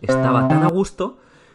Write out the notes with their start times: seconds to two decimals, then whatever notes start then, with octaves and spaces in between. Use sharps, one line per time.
0.09 C3
0.50 D#3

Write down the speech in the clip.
Estaba tan a gusto